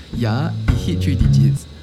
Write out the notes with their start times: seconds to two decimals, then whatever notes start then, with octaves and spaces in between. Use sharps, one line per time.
0.13 A2
0.68 F#2
1.20 G#2 C#3